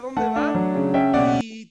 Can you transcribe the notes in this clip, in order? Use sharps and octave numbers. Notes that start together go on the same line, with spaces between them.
A3 F#5 A5
D4
F#3
C#3
C#4 E5 G5
B2 D5 F#5
F#5